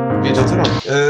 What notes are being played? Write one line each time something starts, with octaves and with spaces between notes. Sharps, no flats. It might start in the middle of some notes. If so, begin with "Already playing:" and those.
Already playing: C3 A#3
G#2
A#1